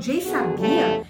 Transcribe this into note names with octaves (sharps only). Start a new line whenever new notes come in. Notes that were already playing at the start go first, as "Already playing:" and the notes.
D3 B3 F#4 G#4
E2 C#3 G3 A3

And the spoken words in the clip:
Jay sabia?